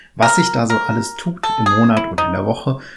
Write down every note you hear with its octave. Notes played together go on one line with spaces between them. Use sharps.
A#4
A#4
A4
G#4
E4
D#4